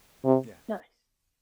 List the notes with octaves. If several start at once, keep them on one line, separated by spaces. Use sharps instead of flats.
C3